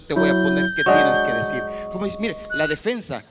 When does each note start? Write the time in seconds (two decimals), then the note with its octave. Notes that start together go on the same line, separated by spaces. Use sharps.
0.16 F#3 E4 G6
0.86 F#3 G#3 D4 D#5 C#6
2.50 F#6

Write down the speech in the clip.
te voy a poner qué tienes que decir. Como dice, mire, la defensa